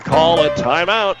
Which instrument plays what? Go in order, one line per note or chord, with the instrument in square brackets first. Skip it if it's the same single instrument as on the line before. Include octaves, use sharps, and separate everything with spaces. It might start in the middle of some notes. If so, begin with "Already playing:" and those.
[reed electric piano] C2 [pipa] D3 B3 F#4
[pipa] D5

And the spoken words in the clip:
call a timeout